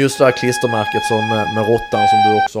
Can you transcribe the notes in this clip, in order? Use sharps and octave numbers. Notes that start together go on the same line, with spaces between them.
G#5
G5